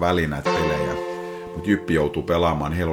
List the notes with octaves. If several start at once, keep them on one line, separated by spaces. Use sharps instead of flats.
F3 A4 C5